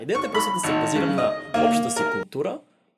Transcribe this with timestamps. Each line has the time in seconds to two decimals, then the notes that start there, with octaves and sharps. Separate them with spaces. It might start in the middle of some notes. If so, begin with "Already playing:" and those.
0.15 C#6
0.34 B5
0.63 G#1
0.95 C#3
1.18 D#5
1.54 A#3
1.96 A#4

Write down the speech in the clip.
Идеята е просто да се базирам на общата си култура,